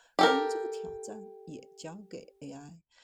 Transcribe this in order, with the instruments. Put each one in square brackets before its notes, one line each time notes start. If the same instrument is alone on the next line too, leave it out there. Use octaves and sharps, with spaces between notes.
[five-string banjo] G4 A4 A#4